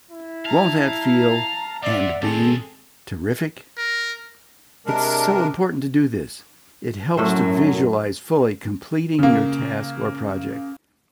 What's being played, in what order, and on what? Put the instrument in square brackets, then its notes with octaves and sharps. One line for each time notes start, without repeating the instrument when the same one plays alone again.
[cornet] E4
[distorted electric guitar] F5 [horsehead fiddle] A5 A#5
[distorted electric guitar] A#3 F4 [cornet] D5 [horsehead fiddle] E5 F#5
[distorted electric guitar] G#2 D#3 [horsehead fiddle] C4 G#4 [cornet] A4
[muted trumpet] A#4
[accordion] C3 G#3 D4 A#4
[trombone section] F#2 [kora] A2 A3 C5 [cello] F#3
[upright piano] C#3 A#3